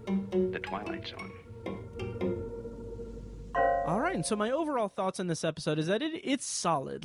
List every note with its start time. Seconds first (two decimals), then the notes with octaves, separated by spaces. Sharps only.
0.07 G3
0.32 F#3
0.67 G#5
0.87 E4
1.19 C#6
1.66 D#2
2.00 G4
2.21 F2
3.55 C#4 A#4 C5 C#5 F5 C6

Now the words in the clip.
the Twilight Zone. All right. And so my overall thoughts on this episode is that it, it's solid.